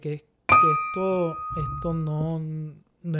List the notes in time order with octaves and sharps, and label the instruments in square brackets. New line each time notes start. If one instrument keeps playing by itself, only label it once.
[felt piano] D#6 D7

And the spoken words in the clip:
que, que esto, esto no, no